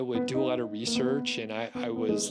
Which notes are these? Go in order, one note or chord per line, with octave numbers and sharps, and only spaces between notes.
B3
D#4
A#3
B3
B3
B3
G#3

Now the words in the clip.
would do a lot of research and I, I was